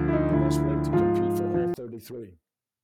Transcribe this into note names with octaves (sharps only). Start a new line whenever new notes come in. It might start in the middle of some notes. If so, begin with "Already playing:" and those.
Already playing: D2 D3 F3
E4
D#4
D2 D3 F3 E4
G#2 F3 F4
F3